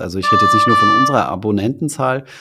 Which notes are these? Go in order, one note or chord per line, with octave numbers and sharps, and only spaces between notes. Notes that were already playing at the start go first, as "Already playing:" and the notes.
D5
D5